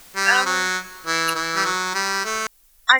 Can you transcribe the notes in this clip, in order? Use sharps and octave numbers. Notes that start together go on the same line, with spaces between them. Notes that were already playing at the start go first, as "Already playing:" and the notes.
G3
F#3
E3
E3
G3
F#3
G3
A3